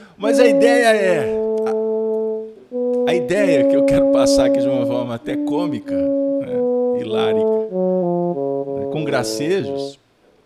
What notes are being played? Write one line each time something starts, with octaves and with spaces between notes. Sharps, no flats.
C#4
A3
B3
C#4
D4
C#4
B3
A3
F#3
F3
C#3
C#3
A2
C#3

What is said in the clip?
Mas a ideia é a, a, ideia que eu quero passar aqui de uma forma até cômica, né, hilárica, né, com gracejos.